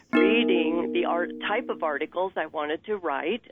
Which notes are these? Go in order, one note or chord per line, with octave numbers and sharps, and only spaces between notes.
B3 D#4 A#4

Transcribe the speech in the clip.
reading the art type of articles I wanted to write.